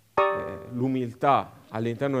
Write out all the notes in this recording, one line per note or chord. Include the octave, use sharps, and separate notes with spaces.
G4 D5 A#5 C#6 D#6 E6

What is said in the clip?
eh, l'umiltà all'interno